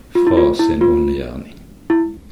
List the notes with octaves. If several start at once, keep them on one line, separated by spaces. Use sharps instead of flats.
F4
E4
F4
E4
F4
E4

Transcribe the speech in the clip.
fra sin onde gjerning.